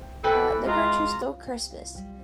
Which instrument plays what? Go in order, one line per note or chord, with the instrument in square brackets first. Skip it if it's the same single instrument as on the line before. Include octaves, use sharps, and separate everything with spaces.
[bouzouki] E3 C4 B4 [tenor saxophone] A4
[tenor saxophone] G#3 [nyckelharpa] F4 A#5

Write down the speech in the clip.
uh, The Grinch Who Stole Christmas.